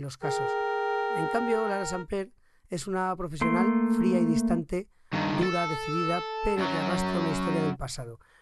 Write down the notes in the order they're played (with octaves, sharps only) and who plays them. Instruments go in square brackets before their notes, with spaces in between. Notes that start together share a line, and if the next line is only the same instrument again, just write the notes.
[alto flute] G#4 [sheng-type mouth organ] A#4 [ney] G5
[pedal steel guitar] A3 A#3 C6
[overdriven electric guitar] G2 D#3
A4
F#2 F#3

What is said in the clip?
los casos. En cambio, Lara Samper es una profesional fría y distante, dura, decidida, pero que arrastra una historia del pasado.